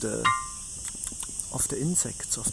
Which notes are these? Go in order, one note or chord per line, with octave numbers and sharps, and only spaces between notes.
C6 D6 F6 A#6 C7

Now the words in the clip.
the, of the insects, of